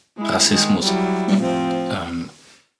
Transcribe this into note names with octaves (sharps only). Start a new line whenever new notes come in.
G#3 E4
D#3 G#3
F#3 G3 E4
A2 F3 C4